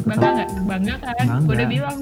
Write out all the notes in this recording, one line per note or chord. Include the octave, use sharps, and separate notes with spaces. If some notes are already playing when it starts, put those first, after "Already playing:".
F4 G4 D#5 E5 A5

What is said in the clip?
tetap bangga nggak? Bangga kan? Bangga. udah bilang